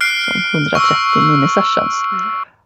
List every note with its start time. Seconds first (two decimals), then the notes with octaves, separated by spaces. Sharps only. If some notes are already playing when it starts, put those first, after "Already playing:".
0.01 F6 F#6 C7 D7
0.75 C#6 E6